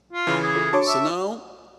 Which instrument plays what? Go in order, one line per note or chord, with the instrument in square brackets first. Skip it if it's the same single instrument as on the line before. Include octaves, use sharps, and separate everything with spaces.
[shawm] F4
[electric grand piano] C#3 E3 [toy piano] A5 B5
[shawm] G#4
[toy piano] F4 A4
[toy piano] D4 F#4 C#5 [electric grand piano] A5 C#6 D6
[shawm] E5